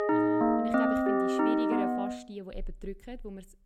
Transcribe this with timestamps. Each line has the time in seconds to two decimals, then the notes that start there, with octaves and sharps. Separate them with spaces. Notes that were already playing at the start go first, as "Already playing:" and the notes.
Already playing: G#4 D#5
0.09 D#4
0.41 A#3
0.74 C4 D#5
1.06 G4
1.39 D#4
1.72 B3